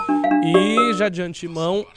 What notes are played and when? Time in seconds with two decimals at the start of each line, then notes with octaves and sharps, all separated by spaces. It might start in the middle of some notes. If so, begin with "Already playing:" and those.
Already playing: A#4 A5
0.09 D4
0.24 F5
0.31 D4
0.54 G4 D5
0.77 A#4